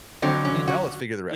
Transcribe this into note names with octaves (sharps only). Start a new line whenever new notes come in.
F2 D3 F#3 C4
C#4
F#4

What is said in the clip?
Mhm. Now let's figure the rest.